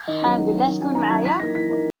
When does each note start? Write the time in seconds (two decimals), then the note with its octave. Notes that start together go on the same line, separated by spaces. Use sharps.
0.08 D#3 D#5
0.22 F#3 C#4
0.37 D#3
0.52 F#3 C#4
0.66 D#3
0.80 F#3 G#5
0.84 C#4
0.95 D#3 A#5
1.10 F#3 G#6
1.15 C#4
1.25 E3 B6
1.39 A#3 D#4 A#6
1.55 E3 B6
1.69 A#3 D#4